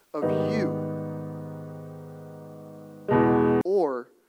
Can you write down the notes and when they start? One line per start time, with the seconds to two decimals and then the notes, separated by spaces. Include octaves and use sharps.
0.22 G#2 D#3 G3 B3 D#4
3.08 E2 B2 G#3